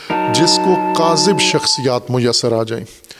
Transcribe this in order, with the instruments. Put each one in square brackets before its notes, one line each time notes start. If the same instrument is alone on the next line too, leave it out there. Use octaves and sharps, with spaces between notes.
[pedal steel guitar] F#3 D#4 A#4 [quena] A5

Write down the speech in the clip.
جس کو کاذب شخصیات میسر آ جائیں۔